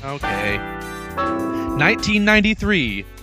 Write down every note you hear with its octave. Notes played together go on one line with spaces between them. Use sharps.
E3 G3 D4 G4 F#5 G5
F#1 G2 C4 E4 C#5 E6